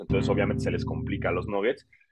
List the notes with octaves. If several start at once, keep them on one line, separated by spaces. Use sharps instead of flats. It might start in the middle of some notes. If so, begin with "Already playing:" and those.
D#2 A2 C3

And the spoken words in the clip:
Entonces, obviamente, se les complica a los Nuggets